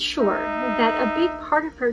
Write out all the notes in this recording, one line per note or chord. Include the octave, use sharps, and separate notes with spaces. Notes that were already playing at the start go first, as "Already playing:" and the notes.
D#4 E5